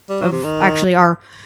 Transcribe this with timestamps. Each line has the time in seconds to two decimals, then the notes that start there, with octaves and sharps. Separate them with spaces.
0.09 G3
0.21 F#3
0.32 C3
0.44 D#3